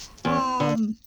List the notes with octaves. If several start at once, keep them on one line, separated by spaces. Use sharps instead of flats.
E2
D3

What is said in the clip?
a,